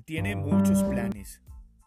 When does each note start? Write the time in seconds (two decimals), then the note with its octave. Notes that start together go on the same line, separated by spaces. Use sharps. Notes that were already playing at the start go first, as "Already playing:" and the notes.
0.18 G2
0.51 G3
0.87 C#2